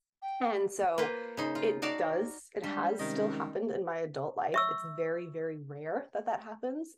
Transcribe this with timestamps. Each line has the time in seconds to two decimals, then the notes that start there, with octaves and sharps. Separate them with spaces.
0.22 G5
0.98 A#3 F4 B4 C5
1.37 C#3 D#4 C5
1.55 F4
1.82 D#4 F#4 D5 F5 A5
2.64 G3 G#3 D4
2.99 C3 D#3 G#3 C#4 D#5
4.54 E5 C#6 E6